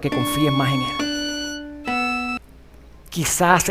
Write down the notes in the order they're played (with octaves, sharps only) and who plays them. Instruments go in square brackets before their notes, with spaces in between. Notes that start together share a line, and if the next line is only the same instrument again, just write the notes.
[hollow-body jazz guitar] D4 [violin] C#6
[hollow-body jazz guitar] D4 [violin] F#6
[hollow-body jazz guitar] B3 [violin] E6